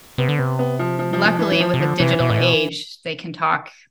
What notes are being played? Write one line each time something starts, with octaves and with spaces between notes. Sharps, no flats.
C3 B3
D3
C3 B3
B3
F3
F3
F3
F3
E3
E3
F3
C3
D3 F3
C3 E3
B2
A2
B2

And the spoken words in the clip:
luckily with the digital age they can talk